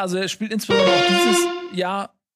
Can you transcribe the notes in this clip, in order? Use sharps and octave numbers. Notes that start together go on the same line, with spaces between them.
A#4
C#5
F4